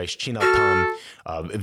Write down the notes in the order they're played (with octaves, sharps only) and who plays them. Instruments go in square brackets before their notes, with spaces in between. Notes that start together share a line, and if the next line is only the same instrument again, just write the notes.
[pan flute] F#4 [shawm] A4 [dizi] F6